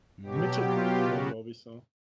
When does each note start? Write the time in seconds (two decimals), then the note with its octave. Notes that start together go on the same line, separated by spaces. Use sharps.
0.23 B2 F#3 G4
0.63 F4
1.03 C#3 F#4